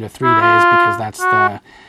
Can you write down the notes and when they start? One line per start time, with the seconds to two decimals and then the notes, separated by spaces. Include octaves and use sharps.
0.23 E4
0.42 F4
1.21 F#4